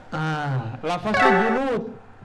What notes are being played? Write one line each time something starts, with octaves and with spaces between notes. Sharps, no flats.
G4 C#5 E5 F#5 A5